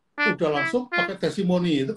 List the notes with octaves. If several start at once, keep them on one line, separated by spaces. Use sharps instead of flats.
D4
E4
F4